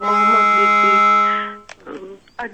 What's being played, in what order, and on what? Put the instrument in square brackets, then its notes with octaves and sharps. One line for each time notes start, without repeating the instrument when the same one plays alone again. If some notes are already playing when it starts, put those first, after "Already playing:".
[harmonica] G#3 E6